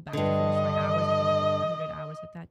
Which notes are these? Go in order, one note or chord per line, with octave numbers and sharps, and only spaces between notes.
G2 D3 D#5